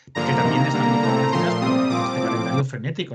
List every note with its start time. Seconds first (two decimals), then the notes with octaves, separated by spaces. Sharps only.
0.15 G2 D3 F3 A#3 A#5
0.44 C3 D#3 A#3
0.74 D3 G3 A#3
1.03 A2 A3 C4 A#5
1.32 A#2 F3 A3 C6
1.61 C3 G3 C4 D#6
1.90 A#2 F3 C4 D6
2.19 A2 F3 C4